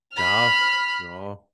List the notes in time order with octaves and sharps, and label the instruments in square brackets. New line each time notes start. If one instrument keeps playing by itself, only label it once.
[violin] B5 F6